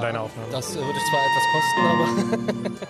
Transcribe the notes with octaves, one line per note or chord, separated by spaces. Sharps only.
A#5
C2 A#2 F4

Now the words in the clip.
deiner Aufnahme. Das äh, würde ich zwar etwas kosten, aber